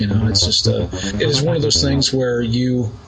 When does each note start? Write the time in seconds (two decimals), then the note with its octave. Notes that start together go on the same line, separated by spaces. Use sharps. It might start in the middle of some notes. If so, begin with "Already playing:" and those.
0.11 G2
0.21 G#2
0.31 G2
0.42 F2
0.65 A2
0.79 F2
0.93 F#2
1.03 G2
1.13 G#2
1.24 A#2
1.34 C3
1.47 B2
1.62 A2
1.75 E2